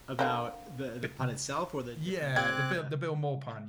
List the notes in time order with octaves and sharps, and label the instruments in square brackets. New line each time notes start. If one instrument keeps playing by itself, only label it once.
[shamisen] D3 A#3 C4
[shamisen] G3 G5 [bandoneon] C4 D6 F#6 [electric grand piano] G#6